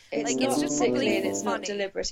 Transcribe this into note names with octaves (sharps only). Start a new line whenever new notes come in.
D3
C3
B2
D3
D3
B2
A2
G2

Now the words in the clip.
It's like not it's just sickly and it's funny. not deliberate.